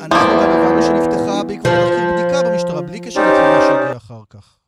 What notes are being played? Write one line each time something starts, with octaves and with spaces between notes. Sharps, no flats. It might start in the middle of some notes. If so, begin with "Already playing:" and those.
E2 F3 A#3 E4
F3
C#4 D#4 G4 C5 D5